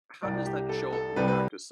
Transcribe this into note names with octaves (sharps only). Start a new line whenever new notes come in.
C2 C3 G3 D5
G4
A4
A4
C2 C3 G3 B4
B4